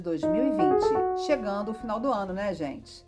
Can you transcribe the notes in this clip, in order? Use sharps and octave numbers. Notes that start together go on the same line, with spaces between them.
D#4
F#4
G#4
A4
F#4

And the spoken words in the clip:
2020. Chegando o final do ano, né, gente?